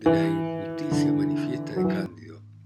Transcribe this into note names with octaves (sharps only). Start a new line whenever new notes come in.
E3
D3
F#3
E3